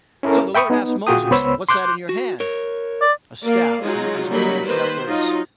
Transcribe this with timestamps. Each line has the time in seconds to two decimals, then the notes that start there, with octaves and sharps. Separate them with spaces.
0.23 C#4 E4 A4 A#4
0.55 E5 G5 B5 C#6 D#6
0.70 B3 D#4
1.07 A#2 F4 F#4 G#4 G5 D#6
1.31 C#2 B3 C5 C#5 B5 E6
1.69 C6 D6 F#6 G6
2.09 F#4
2.40 A#4 C#5
3.01 D5
3.42 A#3 D5 F5
3.83 F#3 G#3 D#4 F4
4.29 F#3 G3 A#3 D#4 B5
4.66 D#3 A#3 B4 C5
5.07 F#3 D#4 F4